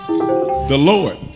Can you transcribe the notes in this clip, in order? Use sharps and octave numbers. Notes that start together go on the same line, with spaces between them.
E4 G#4
G4
F#4 C5
G4
G5